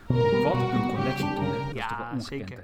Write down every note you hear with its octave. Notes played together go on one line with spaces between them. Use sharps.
B2 A#4
G3 B3
B2 F#4
G3 B3
C#3 G4
G3 B3 D4
C#3 A#4